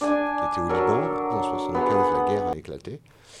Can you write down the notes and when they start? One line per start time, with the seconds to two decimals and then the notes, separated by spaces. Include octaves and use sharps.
0.01 D4 G#5
0.69 F#3 A4 A#4
1.75 B3 G#4 F#5